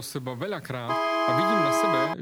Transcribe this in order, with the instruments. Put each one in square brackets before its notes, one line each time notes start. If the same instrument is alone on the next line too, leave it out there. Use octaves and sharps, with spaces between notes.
[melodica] E4 G#4 G#5 C6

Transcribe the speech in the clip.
seba veľakrát a vidím na sebe,